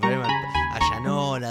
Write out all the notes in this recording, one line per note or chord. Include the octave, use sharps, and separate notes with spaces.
G3 A#5 C#6
A#5
C#3 G#5 B5
D#2 G#5 B5
D#2 A#5 C#6
G3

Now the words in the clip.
problema a Yanola,